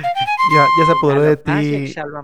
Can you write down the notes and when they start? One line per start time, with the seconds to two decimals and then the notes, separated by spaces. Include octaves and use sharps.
0.03 F5
0.15 G5
0.26 G#5
0.38 C6
0.50 C6